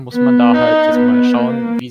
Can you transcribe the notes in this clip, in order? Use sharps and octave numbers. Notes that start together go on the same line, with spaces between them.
B3
D#4
B3
A#3